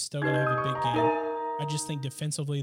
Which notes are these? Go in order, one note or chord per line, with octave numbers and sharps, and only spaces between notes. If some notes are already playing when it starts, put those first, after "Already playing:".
D#4 G4 B4 D#5 G#6
G6
D#6
C#6
A#5
G#5
D#4 A#4 E5 A#5